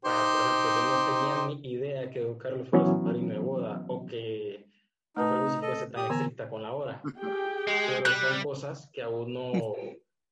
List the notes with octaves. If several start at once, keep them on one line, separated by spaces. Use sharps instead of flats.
D#4 G4 C5
E3 F#3 B3 C#4
A3 D#4 B4 A5
A4 D#5
G4 D#6
D3 E3 B3 G#5 A#5 E6
G4 G#4 G5
G#3
G3 F#6